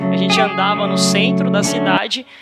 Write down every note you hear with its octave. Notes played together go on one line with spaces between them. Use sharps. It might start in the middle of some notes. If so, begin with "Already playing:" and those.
Already playing: C#3 F#3 A3
G#4
G4
G#4
C#3 F#3 A3
D3 F#3 A3 C#4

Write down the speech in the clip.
A gente andava no centro da cidade